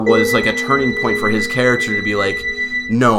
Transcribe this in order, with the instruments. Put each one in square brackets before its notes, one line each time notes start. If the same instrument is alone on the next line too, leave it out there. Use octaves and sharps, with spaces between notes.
[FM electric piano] B3 G#4 A#4 [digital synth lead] B6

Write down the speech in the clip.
was like a turning point for his character to be like no